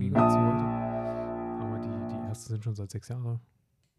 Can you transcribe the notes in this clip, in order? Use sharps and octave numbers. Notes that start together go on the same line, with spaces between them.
A#1 E5 A5 D#6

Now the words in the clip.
Gegensatz zu heute. Aber die, die ersten sind schon seit sechs Jahren,